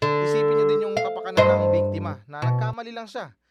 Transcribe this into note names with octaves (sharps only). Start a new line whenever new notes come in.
D3
F5
G2 C5 D#5
B2